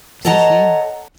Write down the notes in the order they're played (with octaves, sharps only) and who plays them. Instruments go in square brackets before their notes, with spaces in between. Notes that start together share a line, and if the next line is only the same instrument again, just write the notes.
[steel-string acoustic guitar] A4 C#5 D#5 F#5 A5 A#5